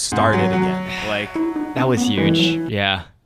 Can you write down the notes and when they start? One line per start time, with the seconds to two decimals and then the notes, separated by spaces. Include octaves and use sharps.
0.12 G#2
0.33 F#3
0.53 F#3
1.35 E4
1.56 D#4
1.77 C#4
1.97 B3
2.17 E3 G#3
2.39 F#3